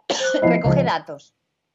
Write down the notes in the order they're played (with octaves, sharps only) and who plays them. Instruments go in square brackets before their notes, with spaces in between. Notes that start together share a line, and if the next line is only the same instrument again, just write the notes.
[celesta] C5 F#6
[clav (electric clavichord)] F3 B3 E4 [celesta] D#5 C7
[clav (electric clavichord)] C#2 F3 [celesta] D#5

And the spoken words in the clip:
recoge datos